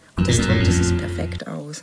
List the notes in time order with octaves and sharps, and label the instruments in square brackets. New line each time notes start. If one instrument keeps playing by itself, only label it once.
[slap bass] F#2
A#2
F#2
A2
F2